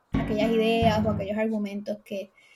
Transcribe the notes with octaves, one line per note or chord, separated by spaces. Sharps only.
G#1 D2 F#3 C#4
F#3 C#4
E2 G#2 B2 G#3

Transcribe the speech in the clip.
aquellas ideas o aquellos argumentos que,